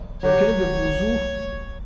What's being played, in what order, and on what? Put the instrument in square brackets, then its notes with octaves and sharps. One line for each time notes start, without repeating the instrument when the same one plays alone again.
[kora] F#3 F#4 G4 [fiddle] C#5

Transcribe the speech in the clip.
ممکنه به وضوح